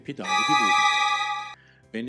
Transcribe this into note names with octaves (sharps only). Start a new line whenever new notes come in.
G#5 D6 D#6 B6